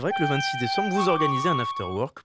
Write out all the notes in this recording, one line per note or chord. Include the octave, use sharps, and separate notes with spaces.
G5
C#6
D6
C#6